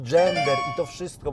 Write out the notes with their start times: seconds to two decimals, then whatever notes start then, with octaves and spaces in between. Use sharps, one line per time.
0.17 G5
0.26 D5
0.36 F5
0.45 C#6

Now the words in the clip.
gender i to wszystko,